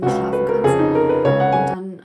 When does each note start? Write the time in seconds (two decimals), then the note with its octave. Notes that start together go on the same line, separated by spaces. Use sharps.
0.02 C#2 C#3 F#4
0.33 B4
0.49 A#4
0.64 F2 C#3 G#4
0.79 D#4
0.95 A#4
1.09 B4
1.25 C#2 C#3 C#5
1.40 F#5
1.52 G#5